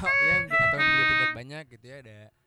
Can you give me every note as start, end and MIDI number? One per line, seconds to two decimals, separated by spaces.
0.06 0.40 73
0.51 0.72 76
0.79 1.29 63